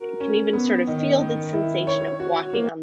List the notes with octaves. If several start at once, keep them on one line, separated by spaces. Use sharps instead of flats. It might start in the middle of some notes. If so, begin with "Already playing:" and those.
Already playing: F#4 A#4
C#4
B3
D#3
D#3
E4
C#5
F#4
A#3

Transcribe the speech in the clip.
can even sort of feel the sensation of walking on